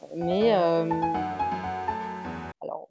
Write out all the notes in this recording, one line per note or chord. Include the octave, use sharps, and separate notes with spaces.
F#5
E5
E3 D5
A3
A5
G#5
F#2 F#5
G#5
F#2
F#5
A3 A5
E2